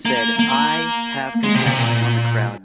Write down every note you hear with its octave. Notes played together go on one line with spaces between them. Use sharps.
A#3
A#3
G#3
C3
C3
A#2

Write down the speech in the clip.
said, I have compassion on the crowd